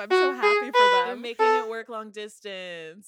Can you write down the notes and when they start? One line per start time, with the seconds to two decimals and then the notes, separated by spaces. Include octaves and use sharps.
0.11 F#4
0.43 G#4
0.74 B4
1.39 A4